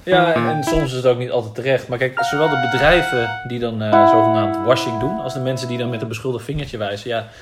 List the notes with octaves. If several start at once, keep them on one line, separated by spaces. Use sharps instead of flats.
E3
A#2
G5
E4
F5 F#5 A#5 F6
E4 F#5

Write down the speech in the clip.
Ja, en, en soms is het ook niet altijd terecht. Maar kijk, zowel de bedrijven die dan eh, zogenaamd washing doen, als de mensen die dan met een beschuldigd vingertje wijzen, ja,